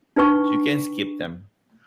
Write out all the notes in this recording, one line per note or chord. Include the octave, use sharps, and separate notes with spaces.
D4 D#4 B4 G5 C#6